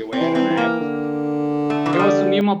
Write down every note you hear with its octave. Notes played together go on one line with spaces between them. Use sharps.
C4
E3
C4
E3
A#3
D3
A3
E3
F3
G3